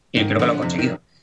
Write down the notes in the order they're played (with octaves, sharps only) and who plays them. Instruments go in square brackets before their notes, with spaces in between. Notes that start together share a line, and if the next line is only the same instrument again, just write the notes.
[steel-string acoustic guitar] G#2 [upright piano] D#3
[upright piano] D3 [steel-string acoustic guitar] F3 B3 F4
[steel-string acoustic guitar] F2 [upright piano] C3
[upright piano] D#3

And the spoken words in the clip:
Y creo que lo han conseguido.